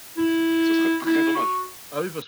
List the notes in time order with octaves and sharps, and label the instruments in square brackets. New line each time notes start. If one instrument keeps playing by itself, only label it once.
[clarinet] E4
E4
F#4